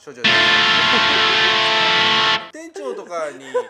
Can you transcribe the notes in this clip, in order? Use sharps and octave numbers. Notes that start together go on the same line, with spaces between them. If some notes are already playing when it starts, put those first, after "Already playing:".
A3 F4